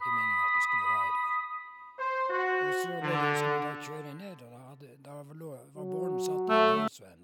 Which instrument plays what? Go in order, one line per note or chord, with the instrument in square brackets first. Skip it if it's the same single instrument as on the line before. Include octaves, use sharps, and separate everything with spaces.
[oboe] B5 [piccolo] D#6
[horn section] C5
F#4
D3
[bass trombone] F#3
[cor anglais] A3